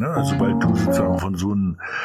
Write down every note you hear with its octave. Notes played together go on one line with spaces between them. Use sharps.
C#3
A#3
F2
C#4